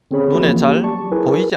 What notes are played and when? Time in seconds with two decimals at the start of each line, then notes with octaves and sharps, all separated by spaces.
0.11 D3 C4 C#4 G#4 C#5 B5
0.34 E3 F3 A#3 F4 F#4 G#4
0.66 G4
0.84 F#3 D5 A5 C#6
1.11 E4 G#4 A#4 B4 G#5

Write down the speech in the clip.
눈에 잘 보이지